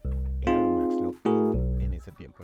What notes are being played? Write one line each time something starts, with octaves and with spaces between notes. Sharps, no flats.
C2
C4 D#4 F4 G#4
A3 E4 F#4 G#4 A#4
B1